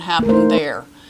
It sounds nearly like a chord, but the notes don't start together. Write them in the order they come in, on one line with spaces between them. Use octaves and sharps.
A#3 A#4 A3 C5 D#4